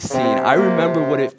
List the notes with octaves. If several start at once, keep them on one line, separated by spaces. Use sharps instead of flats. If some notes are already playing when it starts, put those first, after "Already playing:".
C#3
C3 C4
A#3